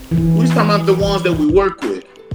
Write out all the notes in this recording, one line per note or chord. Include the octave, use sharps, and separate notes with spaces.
E3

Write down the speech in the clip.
We talking about the ones that we work with,